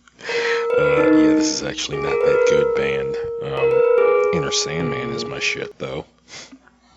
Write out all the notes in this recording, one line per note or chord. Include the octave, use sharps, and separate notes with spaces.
A#4
B4
A#4
D#4
G#4
A#4
B4
A#4
A#4
B4
B4
G#4
G#4